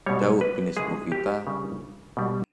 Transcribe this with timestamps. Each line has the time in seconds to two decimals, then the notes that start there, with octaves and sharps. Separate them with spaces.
0.06 B2 G3 C#5
0.41 B4
0.77 C#3 G#3 G#4
1.12 G4
1.47 C#3 G3
2.17 B2 G3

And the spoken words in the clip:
dawuh bini sepuh kita